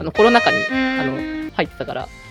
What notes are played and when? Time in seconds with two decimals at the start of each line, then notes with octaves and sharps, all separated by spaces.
0.16 D#5
0.72 C4
1.13 D#4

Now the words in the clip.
あのコロナ禍にあの入ってたから